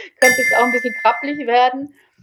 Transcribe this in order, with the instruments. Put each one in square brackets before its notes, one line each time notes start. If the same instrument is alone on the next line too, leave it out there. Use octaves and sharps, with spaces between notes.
[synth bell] A6 C7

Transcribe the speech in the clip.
könnte es auch ein bisschen krabbelig werden.